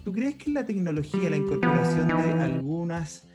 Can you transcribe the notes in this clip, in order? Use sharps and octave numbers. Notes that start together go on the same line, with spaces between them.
G3
E3 F3 B3
E3 D#4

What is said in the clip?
¿Tú crees que la tecnología, la incorporación de algunas